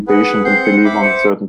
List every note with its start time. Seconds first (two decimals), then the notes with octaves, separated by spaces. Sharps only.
0.07 G#4 B4 F#5
0.45 C4 F#5 G6 C7
0.64 C#7
0.85 E5 B5 D6
1.01 C5